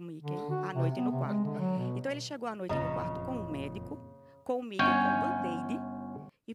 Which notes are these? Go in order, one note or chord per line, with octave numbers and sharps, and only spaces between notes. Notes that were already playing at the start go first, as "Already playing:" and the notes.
D3
F#4
C3
B3
C3
G#3
D3
F#3
B2
F#1 F2 A#2 C#3 D#5 A#5
G1 C#4 C#5 G5 G#5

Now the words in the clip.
Mickey, à noite no quarto. Então ele chegou à noite no quarto com o médico, com o Mickey com band-aid e